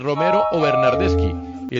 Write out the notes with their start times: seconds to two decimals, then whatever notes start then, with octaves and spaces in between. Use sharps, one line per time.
0.16 D#5 G#5 A#5 C#6 E6
0.59 D#5 F5 F#5 D6
0.91 E2 C#4 A4
1.28 C4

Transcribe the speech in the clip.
Romero o Bernardeschi y